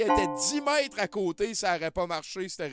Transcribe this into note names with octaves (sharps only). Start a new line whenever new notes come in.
D4 C5 F5 G5 A5 C6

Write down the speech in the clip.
elle était 10 mètres à côté, ça n'aurait pas marché, cette